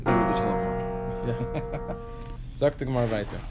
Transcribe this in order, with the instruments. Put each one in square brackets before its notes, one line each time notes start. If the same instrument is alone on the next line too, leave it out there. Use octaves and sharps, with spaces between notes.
[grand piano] C3 F#3 [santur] A#3 A#4